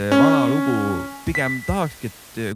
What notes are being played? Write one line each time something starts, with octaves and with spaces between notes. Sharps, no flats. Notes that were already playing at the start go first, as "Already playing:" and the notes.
C#4
B6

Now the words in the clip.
eh, vana lugu, pigem tahakski, et eh,